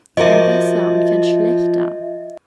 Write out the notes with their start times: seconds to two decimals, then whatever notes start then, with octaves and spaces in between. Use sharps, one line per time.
0.17 F3 F#4 A#4 D#5 E5